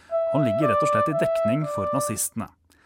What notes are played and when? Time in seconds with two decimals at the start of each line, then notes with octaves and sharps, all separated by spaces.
0.12 E5
0.62 D5
1.13 E5
1.64 D5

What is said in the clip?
Han ligger rett og slett i dekning for nazistene.